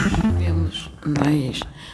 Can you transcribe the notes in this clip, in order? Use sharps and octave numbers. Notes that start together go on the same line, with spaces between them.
G3
G2
E3
A3
F2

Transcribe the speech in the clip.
Mas